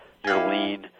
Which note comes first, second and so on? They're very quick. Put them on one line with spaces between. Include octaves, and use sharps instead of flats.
G#5 F5 G4 E4